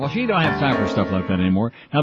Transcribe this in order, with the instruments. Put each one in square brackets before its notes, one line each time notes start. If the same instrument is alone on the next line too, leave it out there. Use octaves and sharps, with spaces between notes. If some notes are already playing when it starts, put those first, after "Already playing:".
[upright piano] D#2
D2 G3 A6
A3 C4 C#4 D#4 A#4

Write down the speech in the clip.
Well, she don't have time for stuff like that anymore. Now